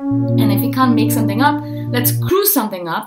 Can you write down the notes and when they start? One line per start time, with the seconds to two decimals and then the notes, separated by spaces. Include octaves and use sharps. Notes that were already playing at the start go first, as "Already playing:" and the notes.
Already playing: C#4
0.11 A#2
0.28 A#2
0.46 A#2
0.63 A#2
0.82 A#2 D4
0.99 A#2
1.17 A#2
1.34 A#2
1.52 A#2
1.69 A#2
1.87 A#2
2.05 A#2